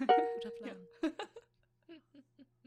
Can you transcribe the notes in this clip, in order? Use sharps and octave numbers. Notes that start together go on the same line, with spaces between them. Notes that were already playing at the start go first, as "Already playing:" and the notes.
A#4 F#5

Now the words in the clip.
Guter Plan. Ja,